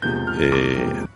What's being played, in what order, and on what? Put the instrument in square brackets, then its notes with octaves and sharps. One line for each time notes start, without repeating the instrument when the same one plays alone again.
[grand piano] E1 E2 C3 F3 A#3 G6
F6
D6
E1 E2 C3 F3 A#3 G5